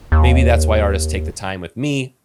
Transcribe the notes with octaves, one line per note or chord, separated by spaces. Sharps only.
D#2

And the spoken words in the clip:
Maybe that's why artists take the time with me.